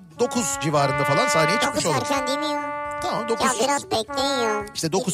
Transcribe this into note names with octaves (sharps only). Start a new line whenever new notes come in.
C#4
D4
D4
C#4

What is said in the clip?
9 civarında falan sahneye çıkmış 9 olur. erken değil mi ya? Tamam 9. Ya biraz bekleyin ya. İşte 9.